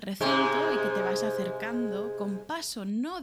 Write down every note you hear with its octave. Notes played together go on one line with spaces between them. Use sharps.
G#2 C3 G#3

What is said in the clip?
recinto y que te vas acercando con paso no